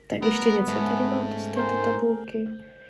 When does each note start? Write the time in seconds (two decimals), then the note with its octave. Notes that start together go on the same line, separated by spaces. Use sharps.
0.23 B3 A#4
0.68 G#2 A3 C#4
1.56 G#4 A#4 C5 G5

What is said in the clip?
Tak ještě něco tady máte z této tabulky?